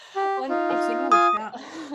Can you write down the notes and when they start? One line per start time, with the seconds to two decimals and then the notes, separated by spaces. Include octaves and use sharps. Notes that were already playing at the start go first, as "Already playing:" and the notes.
0.16 G4
0.49 D#4 F4
1.12 F4 G#5 D#6